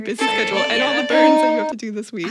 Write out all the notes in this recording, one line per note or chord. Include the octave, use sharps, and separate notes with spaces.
A4
D5
D#4